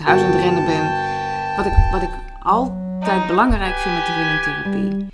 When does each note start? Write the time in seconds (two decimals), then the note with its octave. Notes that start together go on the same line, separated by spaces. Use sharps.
0.07 G1 F#4 A#4 G5 A5
2.49 F#3
3.03 D#4
3.64 G4 B4 G#5
4.65 G3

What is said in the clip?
huis aan het rennen ben. Wat ik, wat ik altijd belangrijk vind met de runningtherapie,